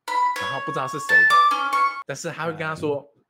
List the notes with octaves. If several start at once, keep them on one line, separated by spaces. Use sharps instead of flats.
B5
C#5
A5
D6
C#4
C#6